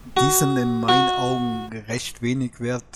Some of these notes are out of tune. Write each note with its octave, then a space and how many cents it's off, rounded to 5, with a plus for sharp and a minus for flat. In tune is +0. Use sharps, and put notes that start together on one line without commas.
F#4 +20
F#4 -20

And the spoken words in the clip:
die sind in meinen Augen recht wenig wert.